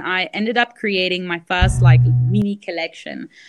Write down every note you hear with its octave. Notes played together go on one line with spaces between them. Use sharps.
B2